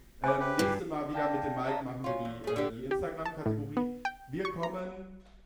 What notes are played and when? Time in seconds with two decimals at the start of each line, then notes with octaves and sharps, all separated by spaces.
0.24 B4 C5 E5 G#5 D6
0.40 G4 B4
0.59 G2
1.13 D5 F5 G5 A5 G6 A#6
1.65 C#5 D5 F5 A5 A#5
2.04 C#4 F4
2.25 E2
2.44 A3 G#4
2.56 D3 G4
2.91 G4
3.25 A5
3.46 A2
3.77 B3
4.05 G5
4.45 C#6
4.63 A#5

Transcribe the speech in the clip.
Ähm, nächste Mal wieder mit dem Mike machen wir die, äh, die Instagram-Kategorie. Wir kommen,